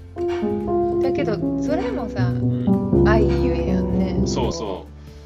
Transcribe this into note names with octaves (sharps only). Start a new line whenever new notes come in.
F4
G#3
F4
F4
E3
C#4
B3
B3
B2
B2
G3
C#2
B3
B3
F#3
F#3
C2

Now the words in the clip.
だけどそれもさうん。愛ゆえやんねそうそ